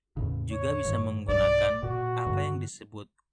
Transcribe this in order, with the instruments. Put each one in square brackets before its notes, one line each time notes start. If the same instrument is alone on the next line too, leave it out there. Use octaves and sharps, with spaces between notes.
[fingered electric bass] E2 A2 C#3
[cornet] C#5
[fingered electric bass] G2 D#3
[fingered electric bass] B1 G2 [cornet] D5
[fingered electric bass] A#2 [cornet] F#4
[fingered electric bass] G2 D3